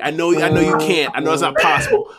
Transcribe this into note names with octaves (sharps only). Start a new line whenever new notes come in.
D#3
C#3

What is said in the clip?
I know I know you can't. I know it's not possible.